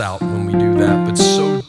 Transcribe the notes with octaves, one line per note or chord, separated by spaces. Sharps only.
F3 F4
F3 F4
D#4
F3 F4
G3 G4